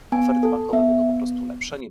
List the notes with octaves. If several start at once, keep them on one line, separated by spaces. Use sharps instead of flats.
B3 G#5
A4
B3 E5